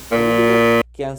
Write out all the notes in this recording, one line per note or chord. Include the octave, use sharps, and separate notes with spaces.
A#2